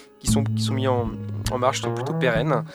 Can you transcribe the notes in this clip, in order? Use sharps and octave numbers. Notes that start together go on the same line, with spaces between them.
A2
G#2
A2
A#2
E3
D#3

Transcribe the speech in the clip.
qui sont, qui sont mises en, en marche, qui sont plutôt pérennes.